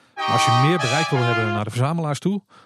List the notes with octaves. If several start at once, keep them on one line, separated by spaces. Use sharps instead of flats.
D#4 G4 D#5 G5 C#6
D5 E5 G#5
F4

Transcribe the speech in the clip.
Maar als je meer bereik wil hebben naar de verzamelaars toe,